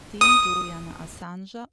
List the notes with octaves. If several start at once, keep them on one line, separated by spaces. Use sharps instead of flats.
D#6